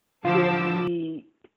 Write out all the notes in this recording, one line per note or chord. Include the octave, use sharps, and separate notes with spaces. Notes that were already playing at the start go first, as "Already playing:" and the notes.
D3 E3 F3 F4 A5 D6 E6